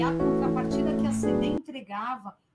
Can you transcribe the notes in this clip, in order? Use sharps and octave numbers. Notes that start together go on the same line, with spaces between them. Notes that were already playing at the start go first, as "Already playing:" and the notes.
Already playing: E3
A3 C#4 F#4
E3
A3 C#4 F#4
A2
F#3 B3 D4 G#4